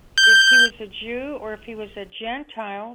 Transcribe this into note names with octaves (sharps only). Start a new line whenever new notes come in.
G6